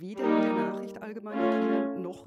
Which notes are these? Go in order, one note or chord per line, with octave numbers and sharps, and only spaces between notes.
G3 A#3 D#4
A3 C#4 F4